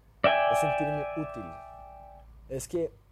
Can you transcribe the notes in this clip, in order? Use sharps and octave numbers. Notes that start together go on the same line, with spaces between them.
D5 E5 G5 G#5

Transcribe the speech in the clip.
es sentirme útil. Es que